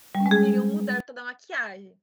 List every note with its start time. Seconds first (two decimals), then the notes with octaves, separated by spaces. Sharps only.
0.15 G3
0.20 C#4
0.26 G#3
0.31 G#4